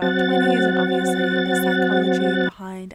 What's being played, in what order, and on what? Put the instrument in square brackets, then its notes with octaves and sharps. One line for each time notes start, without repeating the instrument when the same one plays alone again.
[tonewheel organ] F#3 C4 F#5 A6